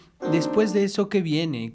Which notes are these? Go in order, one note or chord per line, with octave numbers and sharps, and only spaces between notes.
A#3 C4 D4 D#4 F#4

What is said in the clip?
después de eso, ¿qué viene?